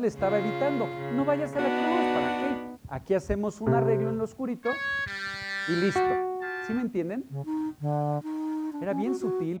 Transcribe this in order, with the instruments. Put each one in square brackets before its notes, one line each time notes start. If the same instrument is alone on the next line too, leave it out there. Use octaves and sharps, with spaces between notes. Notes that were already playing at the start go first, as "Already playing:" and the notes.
[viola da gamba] C#3 F4
C#3
[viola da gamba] B3 D#4 [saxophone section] D4 F#4
[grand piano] C3
[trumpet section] C#5
G3
[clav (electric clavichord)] F#4
[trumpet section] F4 G4 A5
[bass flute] C#3
D#4
D3
D#4
D4
C#4
F#4
F#4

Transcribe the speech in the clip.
le estaba evitando. No vayas a la cruz, ¿para qué? Aquí hacemos un arreglo en lo oscurito y listo. ¿Sí me entienden? Era bien sutil,